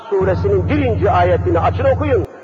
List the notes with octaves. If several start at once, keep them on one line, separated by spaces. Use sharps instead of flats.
F2 G#2 D#3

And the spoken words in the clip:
suresinin birinci ayetini açın okuyun.